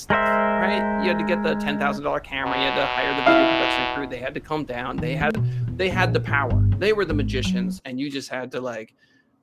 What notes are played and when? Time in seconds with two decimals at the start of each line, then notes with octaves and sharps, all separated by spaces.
0.10 G#3 A#4 C5 E5
2.44 B2
3.26 E4 F5
4.98 D#3
5.21 A3
5.36 B2
5.68 E2
5.91 A#1
6.27 A1
6.50 G1
6.72 C#3
7.10 G#1
7.44 F#3